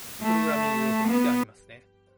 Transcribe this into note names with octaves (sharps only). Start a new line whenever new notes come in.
A3
B3